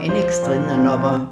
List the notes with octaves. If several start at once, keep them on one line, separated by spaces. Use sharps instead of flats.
F3 C5
A#2
F3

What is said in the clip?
eh nichts drinnen, aber